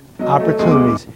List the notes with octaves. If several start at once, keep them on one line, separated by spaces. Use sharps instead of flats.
F#3 D#5
A3
D2 G3 G#3 B3
D6